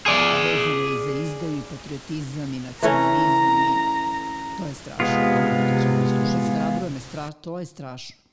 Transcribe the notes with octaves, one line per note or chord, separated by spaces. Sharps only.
G#4 D5
E3 A3 C#4 A#5
C3 G#3 B3 F4